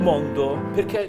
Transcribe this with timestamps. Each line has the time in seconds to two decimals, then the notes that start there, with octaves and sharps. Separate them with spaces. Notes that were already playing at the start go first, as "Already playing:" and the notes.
Already playing: F#2 E3 A3 C4 C5
0.54 A2 E3 G3